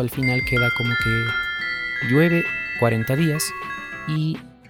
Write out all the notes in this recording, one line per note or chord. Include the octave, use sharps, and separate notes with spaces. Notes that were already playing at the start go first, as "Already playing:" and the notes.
C7
F6
A6
F6
B6
G#6
E7
B6
G#6
C#6
G#6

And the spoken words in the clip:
al final queda como que llueve 40 días y